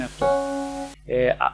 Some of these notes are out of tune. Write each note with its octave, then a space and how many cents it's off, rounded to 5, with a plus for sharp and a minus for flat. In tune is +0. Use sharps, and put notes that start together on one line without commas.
C#4 +0 F#5 +0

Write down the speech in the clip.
εαυτό. Ε,